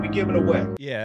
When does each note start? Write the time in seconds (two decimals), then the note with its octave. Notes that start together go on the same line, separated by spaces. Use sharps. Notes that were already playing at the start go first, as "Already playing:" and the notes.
Already playing: A#1 G#2 E3 G#3
0.26 F#2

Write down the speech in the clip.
we giving away? Yeah,